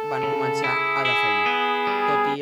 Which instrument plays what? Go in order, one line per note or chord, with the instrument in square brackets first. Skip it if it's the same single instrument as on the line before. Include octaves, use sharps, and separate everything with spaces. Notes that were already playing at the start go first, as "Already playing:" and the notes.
Already playing: [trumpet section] A4
[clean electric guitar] C#3
[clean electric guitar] E4 [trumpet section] G#4
[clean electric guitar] E4
B3
G3